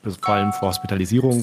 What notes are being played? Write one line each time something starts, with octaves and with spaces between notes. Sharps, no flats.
F#5 C#6 E6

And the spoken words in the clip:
vor allem vor Hospitalisierung.